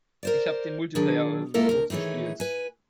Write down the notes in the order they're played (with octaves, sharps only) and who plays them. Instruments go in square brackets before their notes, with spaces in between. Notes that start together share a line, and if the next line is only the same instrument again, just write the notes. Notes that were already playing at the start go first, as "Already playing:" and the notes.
[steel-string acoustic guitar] A#4 C5 D5
D#3 F#3 D4 G#4
G#3 A#3 E4 F4 A4 A#4
D2 A#4
D#3 E3 A3 G#4 C#5
B4 G#5